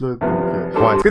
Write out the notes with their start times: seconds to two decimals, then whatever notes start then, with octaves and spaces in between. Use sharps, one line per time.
0.21 E2 C3 F3 B3
0.74 G3 D4 A4 C5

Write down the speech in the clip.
Là, donc, c'est très